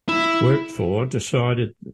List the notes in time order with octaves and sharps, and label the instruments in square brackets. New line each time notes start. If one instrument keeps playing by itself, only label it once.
[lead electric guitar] E4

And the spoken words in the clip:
worked for decided